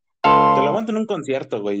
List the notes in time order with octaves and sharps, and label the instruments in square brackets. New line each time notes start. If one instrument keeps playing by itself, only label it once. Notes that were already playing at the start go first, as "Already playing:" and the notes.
[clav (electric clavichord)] C#2 A4 F5 [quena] C6